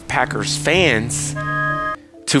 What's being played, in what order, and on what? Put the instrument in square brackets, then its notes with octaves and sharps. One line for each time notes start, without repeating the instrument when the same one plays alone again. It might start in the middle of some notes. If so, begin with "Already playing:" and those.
[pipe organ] D3
[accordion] D#5 C6 [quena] G#6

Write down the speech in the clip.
Packers fans to